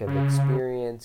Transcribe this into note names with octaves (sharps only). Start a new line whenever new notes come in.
C#3